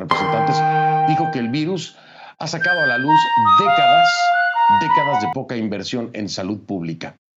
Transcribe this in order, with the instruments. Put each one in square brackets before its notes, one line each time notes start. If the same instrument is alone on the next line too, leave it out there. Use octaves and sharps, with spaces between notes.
[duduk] D#3 [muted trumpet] G5 [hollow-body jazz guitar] C6
[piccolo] G6
A#5
D#6
F5
F#6
A#5
B5
F#5